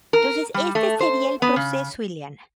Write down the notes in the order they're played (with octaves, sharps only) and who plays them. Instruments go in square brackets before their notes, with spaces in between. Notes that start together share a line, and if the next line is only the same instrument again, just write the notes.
[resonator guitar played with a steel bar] A#4
G3
A3
C5
B3
C#3